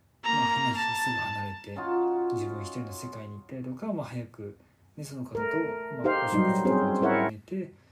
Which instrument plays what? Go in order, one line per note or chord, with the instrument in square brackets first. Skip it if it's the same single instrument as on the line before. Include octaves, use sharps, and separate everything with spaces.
[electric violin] A#3 A#5
A5
[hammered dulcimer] C#4 D#4 F4 F#4
[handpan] A3 A#4
D#4 G4 C5 F5
F#3 G3 D#4
C4 C#4 G#4 C5
C#4 E4 A#4 C#5 E5 F#5